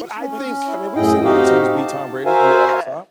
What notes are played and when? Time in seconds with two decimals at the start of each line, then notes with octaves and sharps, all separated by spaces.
0.20 C#4
0.67 E4
0.96 F#2 A2 E4 G#4 D#5 G5
1.24 C4 D#4 F#4 G4 D#5 F5
1.77 A5
2.26 F#4 A#4 C5 E5 F5 G#5